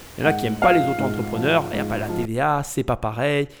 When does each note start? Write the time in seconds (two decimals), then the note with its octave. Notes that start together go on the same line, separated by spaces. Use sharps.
0.24 G#2 F#5
0.61 F3 F5
0.98 G#2
1.35 F3
1.73 G#2
2.09 F3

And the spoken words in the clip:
y en a qui n'aiment pas les auto-entrepreneurs. Il n'y a pas la TVA, c'est pas pareil.